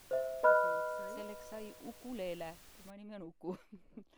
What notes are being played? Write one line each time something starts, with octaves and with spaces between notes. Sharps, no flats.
C5 E5
B4 D#5 B5 F6 F#6